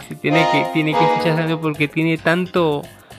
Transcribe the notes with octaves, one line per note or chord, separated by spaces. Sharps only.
C4 F4 A#4 D#5
A#3 D#4 G#4 B4